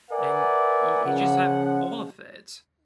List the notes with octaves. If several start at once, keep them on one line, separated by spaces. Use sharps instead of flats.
A#4 B4 D5 E5 F#5 G#5
C#3 F3 F#5